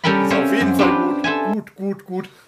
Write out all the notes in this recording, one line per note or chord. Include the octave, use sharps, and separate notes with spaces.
G3 C#4 A4 A#4 G5 B5
C4 C#4 C5 C#5 E5 F5
F#2
D4 F4 G4 B4 C5
A4 C5 E5 G#5